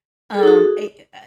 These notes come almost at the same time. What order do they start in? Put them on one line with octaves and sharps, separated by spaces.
G#4 A4 D#4 F#4